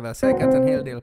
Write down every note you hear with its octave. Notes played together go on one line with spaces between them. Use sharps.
C4
F#4
C4